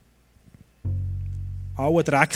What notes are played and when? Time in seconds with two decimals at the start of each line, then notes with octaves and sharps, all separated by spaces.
0.85 F#1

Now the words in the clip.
Aller Dreck